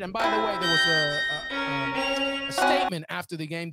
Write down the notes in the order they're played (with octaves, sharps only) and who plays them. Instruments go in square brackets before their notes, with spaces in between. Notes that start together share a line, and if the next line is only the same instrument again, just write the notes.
[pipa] C3 C4 E4
[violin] G6 A#6
A#6
C#4 A#4
C#4 F7
[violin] C4 [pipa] C#4 F#4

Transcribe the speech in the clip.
And by the way, there was a, a, um, a statement after the game.